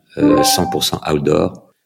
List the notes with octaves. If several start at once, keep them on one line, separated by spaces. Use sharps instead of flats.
D4
C5
G5